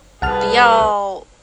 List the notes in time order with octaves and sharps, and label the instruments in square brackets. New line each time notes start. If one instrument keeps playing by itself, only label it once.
[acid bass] C2 [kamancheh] G#4 B4 [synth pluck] F#5 A5 F6